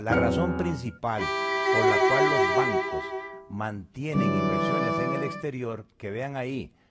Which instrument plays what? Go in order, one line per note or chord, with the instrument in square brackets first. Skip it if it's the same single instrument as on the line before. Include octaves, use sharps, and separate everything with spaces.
[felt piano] E2 F#3 C4 F6 C#7
[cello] E4 G4
[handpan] D3 F#3 G3 [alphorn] E3 [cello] D5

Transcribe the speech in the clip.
La razón principal por la cual los bancos mantienen inversiones en el exterior, que vean ahí,